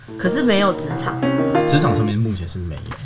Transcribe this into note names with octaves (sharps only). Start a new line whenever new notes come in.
A2
D#3 A#3
D#3
D#3
E1
C2
C2
C3 C#4
D#3
D#2 F4
D3
D3